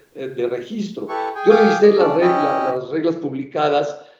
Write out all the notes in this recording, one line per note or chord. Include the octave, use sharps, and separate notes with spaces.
E4 G4 A4 B4 C#6
G#4 G5 G#5
F5 G5 G#5 D6 D#6
D5 D#5
C#4 D4 D5
C#4 E4 G4 D#5